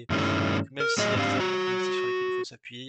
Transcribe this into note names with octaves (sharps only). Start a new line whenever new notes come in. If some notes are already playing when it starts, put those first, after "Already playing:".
G2 D#3 G3 A3 C#4 E4
A#4
A2 F#3 G#4 D#5
G#2 C4 D4 G4 F5
F#4 A#5